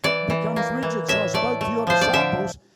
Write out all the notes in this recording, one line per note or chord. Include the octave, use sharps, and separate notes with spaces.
E3 D5
E3
A#3
E3
A2 E5
A3 D5
A3
F3 C5
D5
D3 E5